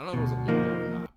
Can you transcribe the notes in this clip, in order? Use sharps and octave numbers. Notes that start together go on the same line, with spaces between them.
D2 B2
F3 A#3 D#4